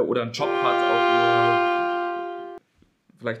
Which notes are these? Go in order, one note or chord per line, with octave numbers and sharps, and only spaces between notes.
F4 G4